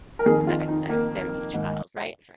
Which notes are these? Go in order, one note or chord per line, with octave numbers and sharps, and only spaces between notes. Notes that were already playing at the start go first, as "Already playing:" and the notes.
A#4
F2 D#3 G#4
F4
D#4
A#3
G#2 D#3